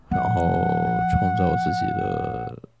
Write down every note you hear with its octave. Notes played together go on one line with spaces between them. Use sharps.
F3 F#5